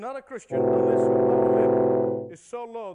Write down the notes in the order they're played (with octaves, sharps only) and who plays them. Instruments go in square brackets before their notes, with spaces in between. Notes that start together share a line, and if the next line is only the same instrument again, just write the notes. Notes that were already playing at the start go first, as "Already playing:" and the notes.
[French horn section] A2 C3 F#4 B4